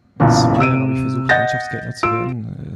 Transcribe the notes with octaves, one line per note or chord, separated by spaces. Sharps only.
B1 F#2 A#2 C#3 E3
C3 E6 D7 D#7
D#5 F#5 G6 A6 A#6
F4 E6 D7